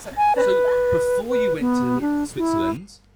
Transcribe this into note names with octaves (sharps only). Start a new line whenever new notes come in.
G#5
B4
B4
B3
D4
E4